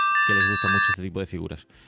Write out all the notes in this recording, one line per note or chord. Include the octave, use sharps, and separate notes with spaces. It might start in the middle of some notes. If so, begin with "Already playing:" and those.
Already playing: D6 G6
A6
A6
G#6
D6 G6